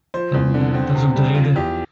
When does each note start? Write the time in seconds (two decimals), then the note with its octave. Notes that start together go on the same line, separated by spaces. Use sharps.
0.14 F3 C5
0.34 E2
0.54 D3
0.74 C4
0.95 C3
1.15 G3
1.35 F3 F4
1.56 E2 G4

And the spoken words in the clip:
En uh, dat is ook de reden,